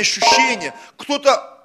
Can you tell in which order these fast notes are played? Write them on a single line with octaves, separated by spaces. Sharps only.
F5 A#5 C5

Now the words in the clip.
ощущения. Кто-то